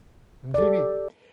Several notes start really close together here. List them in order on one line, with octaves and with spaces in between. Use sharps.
D5 A4 G4